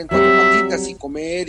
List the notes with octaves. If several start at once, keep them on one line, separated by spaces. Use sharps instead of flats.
F#3 G3 C4 E5